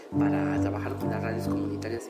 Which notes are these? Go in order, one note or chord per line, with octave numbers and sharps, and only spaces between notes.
G2 D3
G1
G2 D3
G1